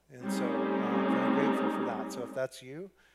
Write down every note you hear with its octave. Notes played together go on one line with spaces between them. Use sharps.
G3 A3 C4 C#4 D#4